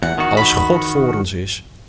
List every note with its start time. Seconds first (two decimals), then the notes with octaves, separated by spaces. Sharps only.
0.03 E2 F#5
0.18 D#3 F#4
0.37 B5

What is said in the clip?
Als God voor ons is,